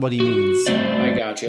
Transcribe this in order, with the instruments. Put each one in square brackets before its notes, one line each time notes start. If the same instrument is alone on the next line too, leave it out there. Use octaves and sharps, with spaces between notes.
[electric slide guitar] F#4
G2 F3 A3 C4 C5 D5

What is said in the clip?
what he means I got you.